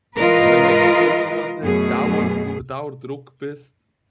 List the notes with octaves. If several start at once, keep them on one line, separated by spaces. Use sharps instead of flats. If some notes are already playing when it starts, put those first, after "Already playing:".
E3 G#3 F4 A#4 B4 D#5
F#2 B2 A3 G#4